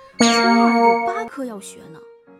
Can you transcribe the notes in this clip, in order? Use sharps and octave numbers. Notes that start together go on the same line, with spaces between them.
A#3 C#7